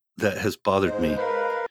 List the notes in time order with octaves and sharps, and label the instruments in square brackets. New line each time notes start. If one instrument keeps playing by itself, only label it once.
[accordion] G#2 G#3 C5
[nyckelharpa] A#4 [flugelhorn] B4 [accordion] F5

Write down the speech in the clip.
that has bothered me